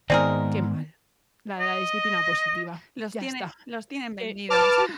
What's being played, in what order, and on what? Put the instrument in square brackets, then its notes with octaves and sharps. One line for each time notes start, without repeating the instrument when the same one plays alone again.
[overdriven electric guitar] G#2 [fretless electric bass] D#3 B3 [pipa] C4 G#4 A#4 [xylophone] D5
[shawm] D#5
[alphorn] B4 [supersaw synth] A5 D6 F6